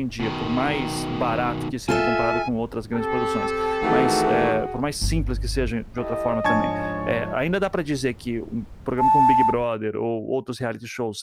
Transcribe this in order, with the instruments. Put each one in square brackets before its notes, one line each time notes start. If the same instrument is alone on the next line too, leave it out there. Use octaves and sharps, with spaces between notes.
[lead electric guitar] B2 D#3
[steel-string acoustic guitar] F4 A4 E5 [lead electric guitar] G#5
[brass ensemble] C4 G4 A4
[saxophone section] D#3 E3 A3 [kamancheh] F#4 G#4
[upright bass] G1 E2
[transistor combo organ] E4 G4 A4 [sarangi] D#5
[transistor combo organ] G#2 F3 C#5 [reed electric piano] D4 G#5 [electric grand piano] A5 C#6 G#6
[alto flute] A5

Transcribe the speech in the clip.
em dia, por mais barato que seja comparado com outras grandes produções, mas é, por mais simples que seja de outra forma também, é, ainda dá para dizer que um programa como Big Brother ou outros reality shows,